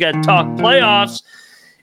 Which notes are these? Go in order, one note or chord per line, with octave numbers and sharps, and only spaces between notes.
D#3
A#2
F3
A#2